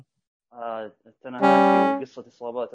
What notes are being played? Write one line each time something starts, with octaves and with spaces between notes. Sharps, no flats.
G3 C#4